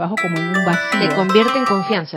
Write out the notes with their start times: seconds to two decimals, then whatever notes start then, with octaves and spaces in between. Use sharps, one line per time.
0.17 E4 B6
0.36 G4
0.54 D5 A6
0.73 E4 F#6
0.92 C4 B6
1.10 C5
1.29 C5 E6
1.42 D6
1.48 C4
1.54 D6
1.66 G4 D6